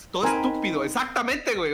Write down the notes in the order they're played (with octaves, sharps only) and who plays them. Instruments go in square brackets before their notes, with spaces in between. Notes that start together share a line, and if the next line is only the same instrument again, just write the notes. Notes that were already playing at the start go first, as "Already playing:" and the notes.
[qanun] C4 B4 [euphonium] D#4 [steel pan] A#4 G#5